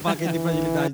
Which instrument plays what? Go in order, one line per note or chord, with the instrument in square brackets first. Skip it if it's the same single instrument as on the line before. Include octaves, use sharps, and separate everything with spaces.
[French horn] E3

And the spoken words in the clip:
fala que tem fragilidade